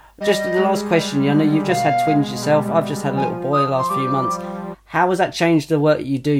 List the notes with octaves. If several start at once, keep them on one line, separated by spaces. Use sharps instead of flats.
G3 D#5
G#3
G3
D3
B2 F5
G#3
G3
F3 G#5
D#6
C6
G3 D6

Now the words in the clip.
Just the last question. I know you've just had twins yourself. I've just had a little boy the last few months. How has that changed the work you do?